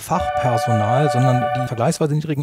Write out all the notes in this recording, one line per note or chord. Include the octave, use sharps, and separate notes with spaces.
D5 F#5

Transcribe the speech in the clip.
Fachpersonal, sondern die vergleichsweise niedrigen